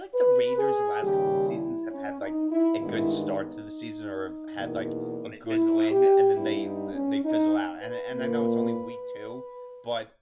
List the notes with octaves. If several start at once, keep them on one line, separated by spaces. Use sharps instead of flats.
B4
G#4
D#2 C#3 G3 G4
E4
C#4
D#4
E4
G2 D#3 G#3 B3 E4
D#4
D#4
E2 B2 A#3
E4
G4
G2 G3 B3 E4
D#4
C#4
D#4
B4
A#2 A#3